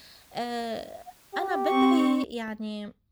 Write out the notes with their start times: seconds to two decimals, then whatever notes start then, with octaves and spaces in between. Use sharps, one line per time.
1.33 G4
1.67 C4 C#6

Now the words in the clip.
آه، أنا بدعي يعني